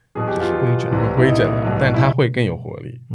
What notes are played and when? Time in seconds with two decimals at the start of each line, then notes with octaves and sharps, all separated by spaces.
0.15 E2 B2 F#3 G#4
0.27 G4
0.40 F4
0.90 C2 C3 E3
1.17 E4
1.27 D#4
1.64 C2 B2 F#3
1.94 E4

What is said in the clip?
就是规整规整了，但它会更有活力，